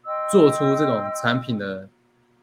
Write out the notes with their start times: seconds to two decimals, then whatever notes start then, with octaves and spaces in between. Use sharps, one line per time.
0.06 D#5 G5 C6 E6